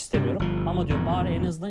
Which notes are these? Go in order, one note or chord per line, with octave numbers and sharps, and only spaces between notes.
G2 C3 G3
G1 F3
E1 F2 A2 D#3